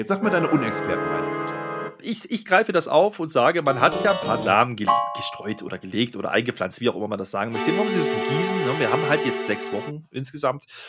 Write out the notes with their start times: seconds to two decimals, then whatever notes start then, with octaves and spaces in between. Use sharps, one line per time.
0.22 D3 E3 G#3 G#4 C5
3.66 F#4 G5
3.79 D#3
3.92 F3 G3 F#4 A4
4.08 C#5 D5 E5 F#5 A5 A#5
4.22 C2 D#3 A#4 A#5
4.39 A2 A3
4.87 D5 F5 G#5 C6 C#6
7.52 A#3 F#4 G4 A4 E5 F#5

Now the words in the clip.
Jetzt sag mal deine Unexpertenmeinung bitte. Ich, ich, greife das auf und sage, man hat ja ein paar Samen ge gestreut oder gelegt oder eingepflanzt, wie auch immer man das sagen möchte. Immer ein bisschen gießen. Ne? Wir haben halt jetzt sechs Wochen insgesamt